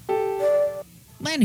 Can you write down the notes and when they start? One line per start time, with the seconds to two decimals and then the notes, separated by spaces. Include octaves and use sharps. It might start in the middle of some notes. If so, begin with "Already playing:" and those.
0.09 G4 A4
0.41 D5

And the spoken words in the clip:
Bueno,